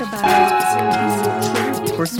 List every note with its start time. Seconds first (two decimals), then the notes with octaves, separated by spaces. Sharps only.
0.24 F#4 G#5 E6
0.68 A2 G#4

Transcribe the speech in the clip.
about the Twitter feed? First